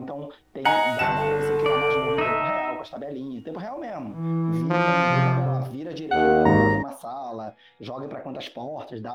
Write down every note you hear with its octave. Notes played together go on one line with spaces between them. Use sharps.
D#5 F#5 G#5 A#5 C#7
G1 A5 E7
A4
D5
D#4 E5
E3
F3
C3
D#2 F#5
G#1 G#2 A#5